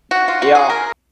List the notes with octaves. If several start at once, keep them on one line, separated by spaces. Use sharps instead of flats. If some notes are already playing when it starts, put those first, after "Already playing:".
F#4
F4
F#4
G#4
A#4